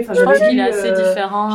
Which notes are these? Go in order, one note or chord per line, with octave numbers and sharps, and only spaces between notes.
B4
C#5
D#5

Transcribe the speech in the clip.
Enfin, Je j'avais pense qu'il est assez euh, différent.